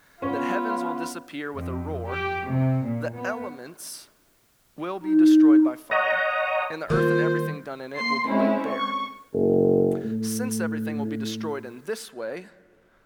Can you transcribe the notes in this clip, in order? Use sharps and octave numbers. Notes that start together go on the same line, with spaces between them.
B3 C#4 F4
F2
G4
C3
A#2
B3
D#4
C#5 D#5 F#5 A#5 D#6
D#3 G3 A#3 F4 C5
A#3 C6 C7
G#3 C4 C#4 E4
C#6
F#1
A2